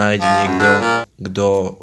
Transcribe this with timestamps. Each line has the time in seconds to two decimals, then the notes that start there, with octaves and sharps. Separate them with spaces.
0.21 F3
0.44 F#2
0.59 D3
0.80 A#2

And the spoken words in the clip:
nájde niekto, kto